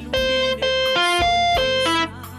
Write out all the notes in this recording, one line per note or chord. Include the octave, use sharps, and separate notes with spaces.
C5
C5
F4
F5
C5
E4